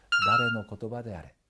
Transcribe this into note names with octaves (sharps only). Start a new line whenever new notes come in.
F6
E6
F6